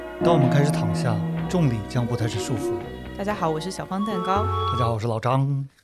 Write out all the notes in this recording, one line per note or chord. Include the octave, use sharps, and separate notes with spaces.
E3 B3 C#4 D#4 F4
A3
B4
D#4
F#4
C#4
F4
C#6
A3 F#4 A4
F#2 F#4 G#4
C#6